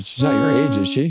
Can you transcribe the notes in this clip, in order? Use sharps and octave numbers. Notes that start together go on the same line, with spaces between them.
C#4